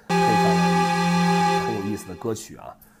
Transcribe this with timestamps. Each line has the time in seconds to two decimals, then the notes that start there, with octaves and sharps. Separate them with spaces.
0.10 F3 G4 G#5